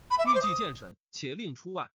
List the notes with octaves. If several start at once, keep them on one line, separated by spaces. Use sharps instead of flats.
B5
E5
D6
C5
D#6